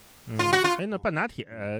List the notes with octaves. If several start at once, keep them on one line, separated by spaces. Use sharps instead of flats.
F4
F#4
F4